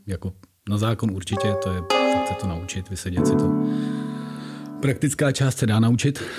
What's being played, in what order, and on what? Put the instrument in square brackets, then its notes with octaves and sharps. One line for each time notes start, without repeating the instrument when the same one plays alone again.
[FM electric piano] G4 C#5
[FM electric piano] C4 D5 [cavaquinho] G#4
[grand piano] D3 F#3 A3 B3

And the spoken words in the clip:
Jako na zákon určitě, to je fakt se to naučit, vysedět si to. Praktická část se dá naučit.